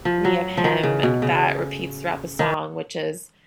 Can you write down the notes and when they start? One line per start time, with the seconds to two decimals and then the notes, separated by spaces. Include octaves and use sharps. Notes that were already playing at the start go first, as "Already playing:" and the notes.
0.05 F3
0.25 F#3
0.57 F3
0.64 D#3
0.83 C#3
1.03 B2
1.22 C#3
2.39 D#3